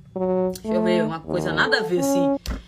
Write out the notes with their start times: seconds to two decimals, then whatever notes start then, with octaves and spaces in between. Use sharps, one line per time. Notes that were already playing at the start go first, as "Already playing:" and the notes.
0.16 F#3
0.65 A3
1.25 D#2
1.65 A4
1.98 C#4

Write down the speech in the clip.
Deixa eu ver, uma coisa nada a ver assim.